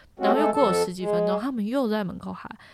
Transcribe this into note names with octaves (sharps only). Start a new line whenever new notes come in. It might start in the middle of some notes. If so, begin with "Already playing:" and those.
G3 G#3 C4 C#4 F#4
G#3 A3 A4
F2 A4
G#3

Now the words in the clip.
然后又过了十几分钟，他们又在门口喊